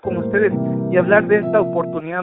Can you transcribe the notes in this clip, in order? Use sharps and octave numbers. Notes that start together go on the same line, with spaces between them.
A2 G3 A#3 C5
C3 E3 G3 A#3
A#2 F3 C4
C3 F3 A#3 E5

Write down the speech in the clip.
con ustedes y hablar de esta oportunidad